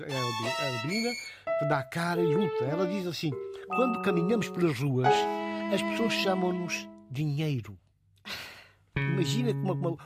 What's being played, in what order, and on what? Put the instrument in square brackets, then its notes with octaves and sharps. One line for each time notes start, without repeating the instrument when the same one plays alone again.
[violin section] A5 C#6
E5 A#5 E6
C#7 D7
[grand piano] E5
[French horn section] A4
D4
[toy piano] F#4 G4 A#4
[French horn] F#3 [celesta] F#5 D#6 E7 [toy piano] A5
[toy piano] G#4
[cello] G#3 E4 [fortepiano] G#4 F#5
[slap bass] C#3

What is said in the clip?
é albi- albina, que dá cara e luta. Ela diz assim: quando caminhamos pelas ruas, as pessoas chamam-nos dinheiro. Imagina como, como